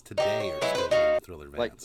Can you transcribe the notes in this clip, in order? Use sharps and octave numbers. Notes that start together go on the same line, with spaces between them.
D#4 G4 E5
C#5
F#3 G#3 B3 E4
B4 C5
D#4 F#4 F5